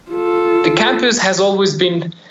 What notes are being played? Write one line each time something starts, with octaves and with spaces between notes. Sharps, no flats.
F4 A4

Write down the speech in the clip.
the campus has always been